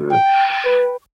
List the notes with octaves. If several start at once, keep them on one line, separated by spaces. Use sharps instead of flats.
G5
B4